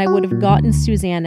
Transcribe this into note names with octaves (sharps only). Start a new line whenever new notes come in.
F#4
A#2
D2